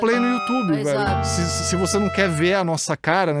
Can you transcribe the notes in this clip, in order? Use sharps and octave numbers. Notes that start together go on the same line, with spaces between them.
G3 F#5 D#6
F2 C#3 A3 A#3 G4 E5